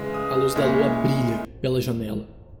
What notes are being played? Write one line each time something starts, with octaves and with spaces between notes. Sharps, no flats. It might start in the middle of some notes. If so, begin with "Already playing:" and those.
Already playing: C#3 E3 G#3
D#6
A#2 G#3 C#4 E4